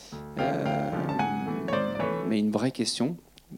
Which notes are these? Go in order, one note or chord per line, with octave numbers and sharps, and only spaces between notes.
D2
D3 F3 A3 C#4 F5 G5
D2 F5 G5
D3 F3 A3 C#4
A5
G#2 F#5 G#5
E3 A3
C#5
G#2 C5 D5
D5
E3 A3 B4 C#5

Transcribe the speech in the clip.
euh, mais une vraie question.